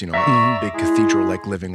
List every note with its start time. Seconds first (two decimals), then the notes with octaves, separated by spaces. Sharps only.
0.14 D5 E5 A#5 C#6 E6
0.74 G#3 E4 G#4